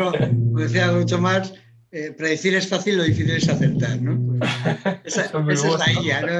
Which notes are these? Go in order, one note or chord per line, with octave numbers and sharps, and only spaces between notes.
B2
A#2
G#2
A#2
D#3
C#3
B2
A#2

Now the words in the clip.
decía mucho más eh, predecir es fácil, lo difícil es acertar, ¿no? Pues, esa, es, la IA, ¿no?